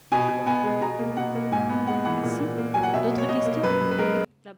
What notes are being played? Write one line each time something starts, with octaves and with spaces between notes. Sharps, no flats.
B2 G#5
B2
B3 G#5
G#3
B2 A#5
A#3
B2 F#5
A#3
G#2 G#5
B3
G#3 F#5
E3 F#5
A#2
A#2
A#3
F#3 G#5
F#5
B2 E5
A#3
C#5
B2 D#5
A#3
F#2 B4
F#2
B4
G#3 A#4